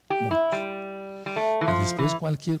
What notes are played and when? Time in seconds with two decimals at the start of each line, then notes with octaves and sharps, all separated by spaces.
0.10 G4
0.31 E4
0.52 G3
1.26 G3
1.36 A3
1.61 E3
1.68 F3
1.98 E3